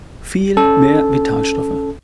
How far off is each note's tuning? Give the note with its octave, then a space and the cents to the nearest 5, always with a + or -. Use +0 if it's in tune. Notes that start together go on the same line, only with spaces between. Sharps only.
C#4 +0 A4 -10